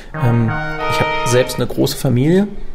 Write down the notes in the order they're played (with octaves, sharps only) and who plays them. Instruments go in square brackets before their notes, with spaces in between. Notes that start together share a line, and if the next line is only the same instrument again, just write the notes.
[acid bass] D#3 [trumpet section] C#4 D#4
[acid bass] D#3 [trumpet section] A#4 F5 F#5
[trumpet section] A4 D#5 [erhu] A#4